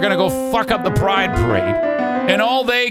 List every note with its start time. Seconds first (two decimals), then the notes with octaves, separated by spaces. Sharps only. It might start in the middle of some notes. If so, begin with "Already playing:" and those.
Already playing: C4
0.68 B3
0.84 G#3
1.00 A3
1.17 B3
1.33 F4
1.50 E4
1.66 E4
1.83 D4
1.99 B3
2.15 C4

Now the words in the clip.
going to go fuck up the pride parade, and all they